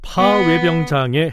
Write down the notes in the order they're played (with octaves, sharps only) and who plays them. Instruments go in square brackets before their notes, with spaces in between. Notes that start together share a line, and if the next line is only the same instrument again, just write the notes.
[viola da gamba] B3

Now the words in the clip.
파외병장의